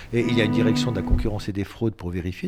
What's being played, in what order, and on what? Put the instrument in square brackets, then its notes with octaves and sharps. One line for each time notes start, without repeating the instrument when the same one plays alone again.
[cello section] D3 E3 B3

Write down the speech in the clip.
Et il y a une direction de la concurrence et des fraudes pour vérifier.